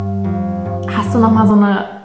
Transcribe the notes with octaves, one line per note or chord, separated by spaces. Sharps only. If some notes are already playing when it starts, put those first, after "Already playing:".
Already playing: G2
F2
G2
G2
A2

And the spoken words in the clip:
hast du nochmal so, eine,